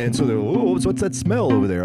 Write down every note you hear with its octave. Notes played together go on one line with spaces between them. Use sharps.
C4
A#2 B3 C#4
B2 A#3 C4
B2
A2
C4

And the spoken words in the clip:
And so they're, oh, what's that smell over there?